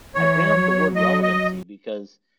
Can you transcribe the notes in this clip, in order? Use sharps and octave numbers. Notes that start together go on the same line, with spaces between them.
E3 C#5
F#3
F#3 D#5
D#5